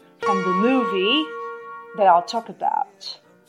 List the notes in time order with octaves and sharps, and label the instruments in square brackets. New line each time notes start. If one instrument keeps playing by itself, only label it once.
[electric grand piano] A#4 C#6